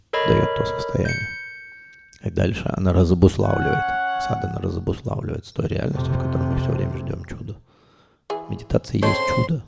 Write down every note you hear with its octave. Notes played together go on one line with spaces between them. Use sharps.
A4 A#4 C#5 D#5 B5
G6 C#7
C#4 C#5 F#5
F2 C3
E3 G#4
C#3 C4 D#4 A4 C#5 G5 C6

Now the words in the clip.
Дает то состояние. И дальше она разобуславливает. Садана разобуславливает с той реальностью, в которой мы все время ждем чуда. Медитация есть чудо.